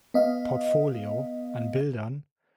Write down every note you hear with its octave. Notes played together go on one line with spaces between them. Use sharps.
B3 D#5 F5